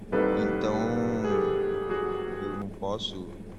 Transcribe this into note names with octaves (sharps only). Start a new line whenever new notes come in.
C2 C3 D#3 G3 A#3 A4 B4
G#4
G4 A4
F#4 G#4